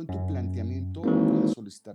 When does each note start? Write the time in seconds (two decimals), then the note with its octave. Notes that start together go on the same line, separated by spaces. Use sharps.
0.09 F#2
1.04 G#1 E3 A#3